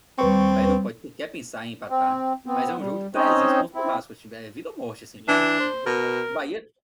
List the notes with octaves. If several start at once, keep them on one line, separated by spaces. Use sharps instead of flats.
D#2 G3 C4 B4 C#6
C4
B3 C4
G3
C4 C#4 D#4 C5 C#5 D#5
C4 E4
E3 D4
C5
B2 A#4